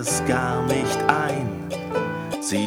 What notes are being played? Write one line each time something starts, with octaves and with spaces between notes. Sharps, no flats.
E2 D3 G4
G4
A4
A2 E3 A4
G4
A4
F2 D3
A4
A2 E3 B4